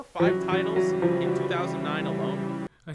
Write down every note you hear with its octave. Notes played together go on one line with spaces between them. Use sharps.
F3
C#3 E3 F#3 G3
F#3
F#3
F3
F#3